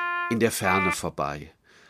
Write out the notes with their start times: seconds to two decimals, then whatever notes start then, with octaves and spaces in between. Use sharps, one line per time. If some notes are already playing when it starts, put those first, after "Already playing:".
Already playing: F4
0.65 D4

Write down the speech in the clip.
in der Ferne vorbei.